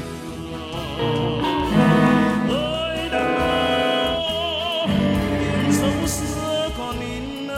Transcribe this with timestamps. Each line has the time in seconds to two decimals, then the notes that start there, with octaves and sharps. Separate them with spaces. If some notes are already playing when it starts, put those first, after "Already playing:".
0.99 A#2 D3 A#4
1.41 D4 F#4 A#5
1.71 D#3 E3 G#3 A3 B3
3.13 D3 G#3 B3 C4
4.84 G2 D3 E3 G3 A#3 D4